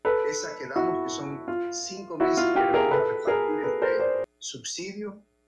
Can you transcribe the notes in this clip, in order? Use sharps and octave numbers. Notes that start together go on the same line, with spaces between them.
A4 B4
E4 F#4
F4
E4 F#4
F4
F4 G4
G#4 A#4
A4 B4
G#4 A#4
A4 B4
A#4 C5
C5 D5